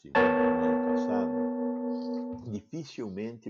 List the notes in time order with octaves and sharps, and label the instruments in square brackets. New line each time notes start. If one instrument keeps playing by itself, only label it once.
[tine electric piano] B3 A#4 C#5 A5